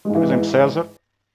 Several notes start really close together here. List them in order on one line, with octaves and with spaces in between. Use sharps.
G#3 G#2 E3